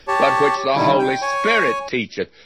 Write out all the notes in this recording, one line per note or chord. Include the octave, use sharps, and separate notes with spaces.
G4 C#5 A5
D3 D#3 G3 E4
G5
C#5 G#5